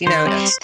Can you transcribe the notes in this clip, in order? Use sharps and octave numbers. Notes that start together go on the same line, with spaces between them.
D#3 C5
G3 C4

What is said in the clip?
You know, Yes.